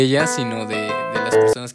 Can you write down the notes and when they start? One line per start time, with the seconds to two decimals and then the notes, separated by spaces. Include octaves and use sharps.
0.20 B3
0.73 E5
0.89 C5
1.15 B3
1.32 A2